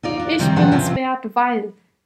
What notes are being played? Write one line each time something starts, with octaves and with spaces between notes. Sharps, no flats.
D#4 F4 D5
D4
C3 D#3 G3 C4
G#2 F3 D4 B4 F#5
C3 C4 C#4 F4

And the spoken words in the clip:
Ich bin es wert, weil.